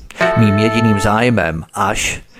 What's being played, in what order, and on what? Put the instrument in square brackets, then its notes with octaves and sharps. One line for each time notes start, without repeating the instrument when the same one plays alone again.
[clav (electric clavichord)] F3 F#4 [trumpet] A4 [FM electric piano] E5